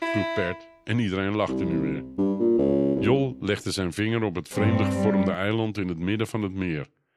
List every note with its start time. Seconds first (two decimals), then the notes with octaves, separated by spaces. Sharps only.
0.02 E4
1.48 C2
2.18 G2
2.39 A#2
2.58 C#2
2.95 C2
4.53 G2 C4
4.95 G3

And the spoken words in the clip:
vroeg Pert en iedereen lachte nu weer. Jol legde zijn vinger op het vreemde gevormde eiland in het midden van het meer